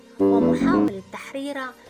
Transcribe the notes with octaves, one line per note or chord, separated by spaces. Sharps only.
G2
E2
F#1
G#2